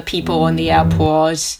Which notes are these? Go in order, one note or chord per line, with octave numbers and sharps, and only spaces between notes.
E2
F#1 D#2 E3